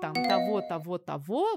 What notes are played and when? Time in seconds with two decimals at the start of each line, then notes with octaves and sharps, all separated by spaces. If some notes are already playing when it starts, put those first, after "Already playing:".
Already playing: F#4
0.15 B3 F#5
0.24 F5
0.30 D#5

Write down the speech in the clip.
там того, того, того.